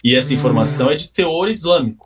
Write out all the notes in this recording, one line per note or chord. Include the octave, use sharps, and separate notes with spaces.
D3
C3